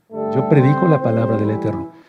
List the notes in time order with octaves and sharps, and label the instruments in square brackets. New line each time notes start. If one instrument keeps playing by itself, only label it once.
[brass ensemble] G2 D3 G3 A3 A4
C4 C5
A2 G3 C4 C5
E3 E4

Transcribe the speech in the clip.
Yo predico la palabra del Eterno.